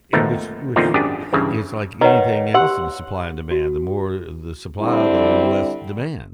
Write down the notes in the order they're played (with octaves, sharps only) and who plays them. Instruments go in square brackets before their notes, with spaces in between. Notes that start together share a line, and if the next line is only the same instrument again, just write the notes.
[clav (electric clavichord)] G#1 D#2 F3 A3 B3 D#4
E2 A#2 D3 F3 C4 D#4
G#1 F#2 D4 G4 G#4
G2 C#3 E3
[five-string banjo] D#3 [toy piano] B4 C#5 F#5
[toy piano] G4 C6 E6 [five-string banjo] F#5
[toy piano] F#4
[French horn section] D3 G3 C4 D4 E4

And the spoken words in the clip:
and which which is like anything else in supply and demand. The more the supply, the less demand.